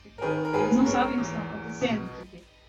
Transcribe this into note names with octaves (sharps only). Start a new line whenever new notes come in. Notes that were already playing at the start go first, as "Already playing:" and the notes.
A#4
D#3 G#4 B4
A#4
G#2 G#4 B4
G#2 A#4 C#5
E2
E2
B2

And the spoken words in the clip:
Porque eles não sabem o que está acontecendo, porque